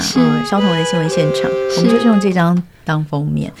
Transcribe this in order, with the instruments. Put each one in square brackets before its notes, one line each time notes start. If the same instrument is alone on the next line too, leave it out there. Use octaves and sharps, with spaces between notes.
[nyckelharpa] G#4
B4 G#5
G4 C5
G#4